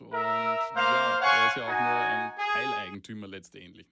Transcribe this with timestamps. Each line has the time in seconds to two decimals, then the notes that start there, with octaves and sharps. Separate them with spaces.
0.13 A#4 E5
0.77 A#3 C5 F5
1.21 C#5 F5 F#5 G#5 C#6
1.67 D#4 F#4 G#5
2.37 G#4